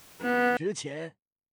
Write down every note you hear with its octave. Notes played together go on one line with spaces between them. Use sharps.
B3